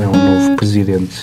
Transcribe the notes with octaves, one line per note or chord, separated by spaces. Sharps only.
C#4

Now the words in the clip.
é um novo presidente.